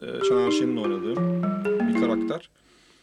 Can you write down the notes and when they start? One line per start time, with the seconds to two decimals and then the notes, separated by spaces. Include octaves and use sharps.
0.21 G4
0.47 D#4
0.84 F4
1.17 F3
1.43 G3
1.65 G#4
1.80 A#3
1.95 E4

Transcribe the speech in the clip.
e, Şener Şen'in oynadığı bir karakter.